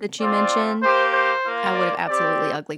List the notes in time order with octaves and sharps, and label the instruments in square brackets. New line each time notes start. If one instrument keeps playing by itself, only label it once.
[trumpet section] C4 F4 D5
A#3 G4 C5
C5
A#3 F4
D5
C4 G4 D5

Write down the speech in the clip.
that you mentioned, I would have absolutely ugly